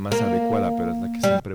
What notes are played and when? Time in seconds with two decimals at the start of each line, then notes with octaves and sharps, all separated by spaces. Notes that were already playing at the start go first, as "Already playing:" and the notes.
0.12 A#3
1.23 G3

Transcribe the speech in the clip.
más adecuada, pero es la que siempre